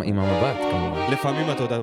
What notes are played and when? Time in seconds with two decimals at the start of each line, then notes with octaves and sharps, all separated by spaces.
0.20 D#4 G#4 B4 D5 F5
0.56 D4 F#4 A#4
0.92 D#4 G4 A#4
1.29 C4 D#4 F#4